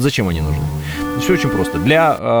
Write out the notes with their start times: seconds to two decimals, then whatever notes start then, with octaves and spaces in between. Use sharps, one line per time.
0.30 D#2 D3
0.91 B3 D4